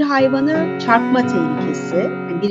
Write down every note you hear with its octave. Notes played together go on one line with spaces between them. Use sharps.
C#3
F#3
B3
C#3
F#3
F#3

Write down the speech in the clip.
hayvana çarpma tehlikesi. Yani bir